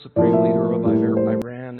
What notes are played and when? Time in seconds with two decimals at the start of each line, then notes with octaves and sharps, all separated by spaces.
0.16 A2 F3 A#3 D5
0.33 E5
0.84 A2 G3 A#3
1.17 C5